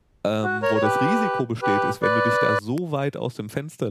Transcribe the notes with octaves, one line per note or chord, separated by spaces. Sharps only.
F#4
A#4 C#5
C#5
G4 B4
G4 B4
B4 D5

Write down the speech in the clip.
ähm, wo das Risiko besteht, ist, wenn du dich da so weit aus dem Fenster